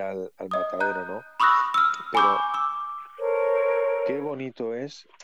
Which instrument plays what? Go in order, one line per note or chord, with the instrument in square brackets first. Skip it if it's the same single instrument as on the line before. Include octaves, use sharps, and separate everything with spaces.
[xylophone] D#5 D#6
A#5 F#6 G6
B5 C#6 D#6 E6 F#6 A#6
E6 F6
G#5 B5 C#6 D6 E6 G6
D6 E6
[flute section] A4 A#4 C5 C#5